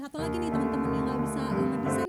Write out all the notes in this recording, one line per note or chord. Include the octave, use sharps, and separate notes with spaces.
D#2
D3 A3
D#2
D3 A3
G2
D3 A3 C4